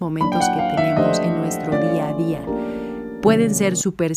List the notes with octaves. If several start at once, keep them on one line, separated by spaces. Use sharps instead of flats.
F#3 A#3 D4 B5
G5
F#5
F5
E5
F3 A3 D4 G4 C5 D#5
A3 C#4 F4 D5
A#3 D4 G4 A#4
C3 D#3 F#3 A#3 C#4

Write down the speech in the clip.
momentos que tenemos en nuestro día a día. Pueden ser súper